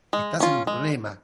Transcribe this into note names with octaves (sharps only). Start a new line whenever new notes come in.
G#3
C#4 F4
G#3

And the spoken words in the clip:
estás en un problema.